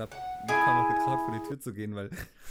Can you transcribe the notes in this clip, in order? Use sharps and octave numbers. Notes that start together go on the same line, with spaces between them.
F#5
E4 G#4 G#5